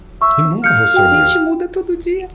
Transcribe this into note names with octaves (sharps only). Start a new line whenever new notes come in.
E5 C#6
F5 G6 C#7
F#4 G5